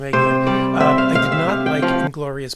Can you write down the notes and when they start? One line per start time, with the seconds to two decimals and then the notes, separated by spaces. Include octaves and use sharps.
0.13 C3 C5
0.47 G3 D5
0.80 C4 E5
0.98 F5
1.15 C3 F5
1.32 E5
1.48 C3 F5
1.66 G5
1.82 F3 F5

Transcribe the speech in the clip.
making it. Um, I did not like Inglourious